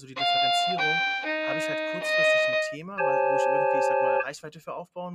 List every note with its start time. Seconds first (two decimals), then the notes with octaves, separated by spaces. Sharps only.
0.17 F5
0.79 G5
1.26 D#4
2.03 D#5
2.98 G4 C5 C#5 G#5 A5